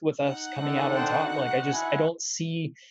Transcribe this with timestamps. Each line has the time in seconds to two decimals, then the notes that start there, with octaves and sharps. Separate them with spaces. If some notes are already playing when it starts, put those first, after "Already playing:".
0.23 D#4 F#5
0.62 D3 D#3 A4
0.95 C5 G5 A5
1.25 F#4
1.73 E4 G#5